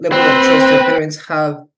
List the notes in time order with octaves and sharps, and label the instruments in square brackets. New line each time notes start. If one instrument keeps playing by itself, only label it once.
[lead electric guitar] C4 [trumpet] B4